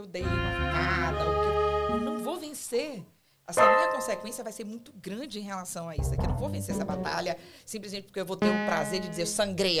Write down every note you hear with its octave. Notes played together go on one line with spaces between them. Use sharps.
D#1 A1 C4 F4
D2
G#4 D#5
A#3
C5 D#5 A5 C6 E6
C2
E1 B1 D3
G2
G3
F#3
G#3